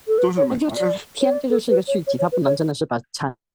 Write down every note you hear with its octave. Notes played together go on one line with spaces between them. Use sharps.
A4
B4
C#5
D5
C#5
D5
A4
B4
C#5
C#5
C#5
B4
C#5